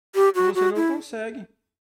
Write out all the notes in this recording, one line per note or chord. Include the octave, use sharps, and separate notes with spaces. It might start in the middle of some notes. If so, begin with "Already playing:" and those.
G4
F#4
F#4
E4